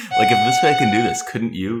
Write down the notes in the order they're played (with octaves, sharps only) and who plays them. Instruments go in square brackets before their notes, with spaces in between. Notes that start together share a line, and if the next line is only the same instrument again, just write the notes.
[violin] F#5